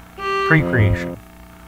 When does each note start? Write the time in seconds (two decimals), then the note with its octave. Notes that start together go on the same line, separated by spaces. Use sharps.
0.19 G4
0.58 F2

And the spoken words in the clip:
pre creation.